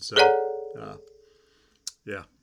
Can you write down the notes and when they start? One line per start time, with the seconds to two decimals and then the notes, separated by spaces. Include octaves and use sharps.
0.16 G#4 A4 C#5 D5 F#5 A#5